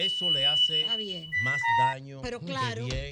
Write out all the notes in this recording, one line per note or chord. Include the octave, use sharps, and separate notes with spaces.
F#7
B6
A#5